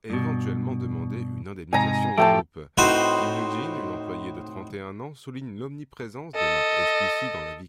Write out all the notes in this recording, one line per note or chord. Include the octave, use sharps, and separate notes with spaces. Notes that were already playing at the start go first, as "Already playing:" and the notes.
G2 B2
G#2 C3 D#4 G#5 A#5
A2 F3 A3 G4 G5 A5
A2 C4 D#4 F#4 B4
A4 D#5